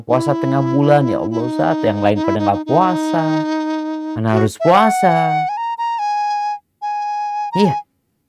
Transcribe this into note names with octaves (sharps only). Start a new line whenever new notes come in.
D#4
E4
E4
D#4
D#4
E4
D#4
D#4
D#4
F#4
E5
F#5
G#5
A#5
A#5
G#5
G#5
A#5
G#5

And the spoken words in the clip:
puasa tengah bulan, ya Allah Ustaz, yang lain pada nggak puasa. Anak harus puasa. Iya.